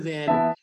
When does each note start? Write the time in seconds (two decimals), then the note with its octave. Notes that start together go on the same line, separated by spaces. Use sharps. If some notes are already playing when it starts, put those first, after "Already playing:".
0.27 E3 B3 E4 E5 A5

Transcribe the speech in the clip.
than